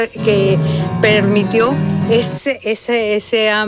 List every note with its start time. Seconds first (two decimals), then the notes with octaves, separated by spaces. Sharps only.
0.17 F2 C#3 F3 A3 C#4
0.48 F#2 D#3 F#3 A3 G4
0.78 A#2 F3 A#3 F#4
1.08 B2 G3 A#3 F4
1.40 B2 F#3 B3 D4
1.55 E4
1.70 G2 D#3 G3 D#4
2.00 D3 F#3 B3 D#4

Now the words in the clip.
que permitió ese, ese, ese,